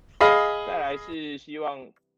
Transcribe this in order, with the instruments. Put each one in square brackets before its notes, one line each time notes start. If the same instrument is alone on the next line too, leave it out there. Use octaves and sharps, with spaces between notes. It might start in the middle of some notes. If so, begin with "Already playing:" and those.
[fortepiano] G#4 D#5 F5 B5